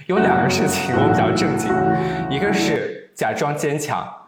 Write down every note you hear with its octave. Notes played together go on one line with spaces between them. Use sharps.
G1 F#2 C#3 F#4
B1 A2 E3 F#4
D2 C#3 E3 F#4
D2 D3 E4